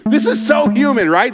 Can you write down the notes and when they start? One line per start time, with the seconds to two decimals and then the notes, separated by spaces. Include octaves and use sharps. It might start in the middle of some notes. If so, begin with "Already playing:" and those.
0.06 A3
0.66 G#3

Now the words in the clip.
This is so human, right?